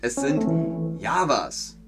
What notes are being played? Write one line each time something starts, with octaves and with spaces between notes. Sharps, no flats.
C#4
C4
A3
E3